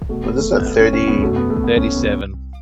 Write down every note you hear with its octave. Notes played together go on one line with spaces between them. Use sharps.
B2 A3
B3
A3
B3
B3
C#4
C#4
B3
B2 A3
B3
A3
B3
C#4
B3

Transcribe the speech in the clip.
What is that? No. 30, 37.